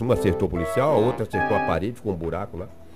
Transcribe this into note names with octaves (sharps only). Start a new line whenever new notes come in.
C3 G3 A4
A#4 C#5 E5
G1 D#2 A#2
D3 C4 C#4 G4 D#5 G#5